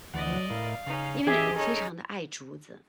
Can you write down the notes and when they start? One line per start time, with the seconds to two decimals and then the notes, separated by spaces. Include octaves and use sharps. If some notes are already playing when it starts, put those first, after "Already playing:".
0.14 D2 E3 D5 D#5 F#5
0.50 A2 E4 A#4 F5
0.86 C#3 C#4 D#4
1.27 E3 C#4 G4 G#4 D#5 E5 D6
1.56 C#4 D#4 A4 C#5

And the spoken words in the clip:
嗯因为我非常的爱竹子。